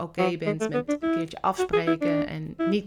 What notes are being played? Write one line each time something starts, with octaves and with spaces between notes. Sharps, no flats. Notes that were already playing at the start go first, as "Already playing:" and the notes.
F#3
G#3
A3
B3
D4
E4
F#4
G#4
E4
D4
E4